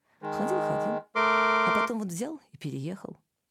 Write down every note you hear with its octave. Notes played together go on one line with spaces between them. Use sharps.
D#3 G#3
A3 A#4 C6 D6